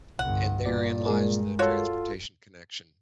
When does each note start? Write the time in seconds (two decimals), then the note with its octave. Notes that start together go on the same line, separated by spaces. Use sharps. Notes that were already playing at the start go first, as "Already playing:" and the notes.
0.19 G1 C2 G2 F#5
0.66 G2 A#2 D5
1.06 G#3 G#4 A#4
1.59 F4 F#4 A4 C#5